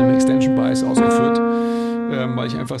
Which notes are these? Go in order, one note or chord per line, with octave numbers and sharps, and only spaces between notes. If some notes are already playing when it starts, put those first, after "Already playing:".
Already playing: C4
A#3